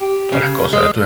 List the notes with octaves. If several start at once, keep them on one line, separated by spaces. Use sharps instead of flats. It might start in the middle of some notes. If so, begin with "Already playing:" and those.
Already playing: G4
C#3
G#3